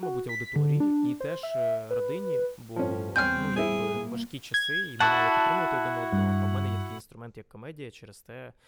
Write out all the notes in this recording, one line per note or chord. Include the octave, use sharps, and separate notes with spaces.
F#4
B6
D3
D4
C5
E5
B4
G2 F3 C#4
E2 G3 C4 C#5 G5 G#5 F6 G6
C4 E4 G#4
A#2 A#3
G#6
E4 F#4 F#5 A5
G2